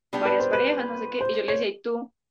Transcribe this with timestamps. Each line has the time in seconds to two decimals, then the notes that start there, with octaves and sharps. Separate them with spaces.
0.13 G3 B3 D4 G4
0.25 B4
0.40 C5
0.53 B4
1.21 C5
1.48 C#5